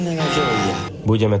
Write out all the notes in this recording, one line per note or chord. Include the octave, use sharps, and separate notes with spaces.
F3 G3 F#4 G4 F5 D#6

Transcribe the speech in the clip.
Budeme